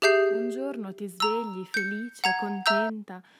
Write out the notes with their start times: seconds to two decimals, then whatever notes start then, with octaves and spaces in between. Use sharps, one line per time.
0.02 G4 G#4 E5 G6 C7
1.20 A#5 E6
1.74 G6 C#7
2.24 F#5 A#5 G#6
2.66 E5 A#5 E6 G6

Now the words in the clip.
Un giorno ti svegli felice, contenta,